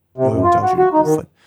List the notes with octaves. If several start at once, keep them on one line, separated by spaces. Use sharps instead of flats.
C3
F#2
F4
F#4
F#4
D#4
D#3